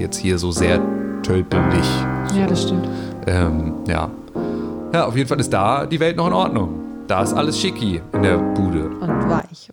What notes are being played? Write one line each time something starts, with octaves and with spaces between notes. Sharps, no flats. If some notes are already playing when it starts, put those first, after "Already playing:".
Already playing: A#2 G3 A#3
A#2 G#3 C#4 G4
C2 C3 D#3
G#1 G#2 F3 C4 G4
F2 D#3 A#3 C#4
F2 D#3 A#3 F4 G#4
F2 C3 D#3
D#2 D#3 A#3 C#4
G#2 D#3 A#3 F4
G2 G3 C4 D#4 G#4
C2 A#2 G#3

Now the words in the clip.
jetzt hier so sehr tölpelig. So. Ja, das stimmt. Ähm, ja. Ja, auf jeden Fall ist da die Welt noch in Ordnung. Da ist alles schicki in der Bude. Und weich.